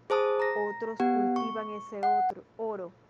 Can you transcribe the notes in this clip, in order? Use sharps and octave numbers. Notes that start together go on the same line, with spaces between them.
G#4 C5 A5 D#6
A#5 A#6
B3 G4 F#5
C#6
F#5